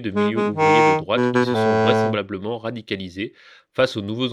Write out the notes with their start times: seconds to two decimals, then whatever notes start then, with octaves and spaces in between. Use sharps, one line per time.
0.14 G#3
0.35 G#3
0.54 D#3
1.15 B2
1.34 B2
1.45 B2
1.55 A2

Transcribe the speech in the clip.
de milieux ouvriers de droite qui se sont vraisemblablement radicalisés face aux nouveaux